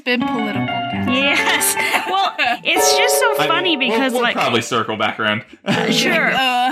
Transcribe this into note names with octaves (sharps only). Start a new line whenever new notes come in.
C#4
F#5
B2
F5
G2
C#5
C#4
A4
G4
A5
G#4 A4 C#5 D5 F#5 A#5
E3 F#3 A#3 A4 B4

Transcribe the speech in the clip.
been political cast. Yes. Well, it's just so I mean, funny we'll- because we'll, like probably circle back around. uh, sure, Uh,